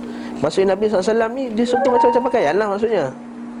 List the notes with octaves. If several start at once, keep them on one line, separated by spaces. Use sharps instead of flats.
B4
G5
C#5
B5
A#5